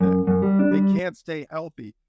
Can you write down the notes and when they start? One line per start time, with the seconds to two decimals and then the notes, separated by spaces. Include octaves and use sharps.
0.01 F#2
0.27 F#2
0.42 G3
0.59 D4
0.71 G3